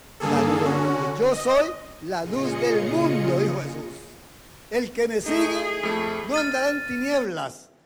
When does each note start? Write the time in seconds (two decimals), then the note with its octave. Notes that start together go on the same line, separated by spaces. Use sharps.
0.20 G2 D3 A#3 G#4 A4
0.65 D3 C#4 F#4
1.32 D#5
2.21 A#2 C#3 F4 G#4 D#5 C#7
5.26 A3 D#4 G#4
5.83 F2 A3
6.34 F6 A6 D#7